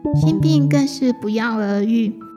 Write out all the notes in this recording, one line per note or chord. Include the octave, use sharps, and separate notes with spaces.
D4
D3
D#3
G3
D3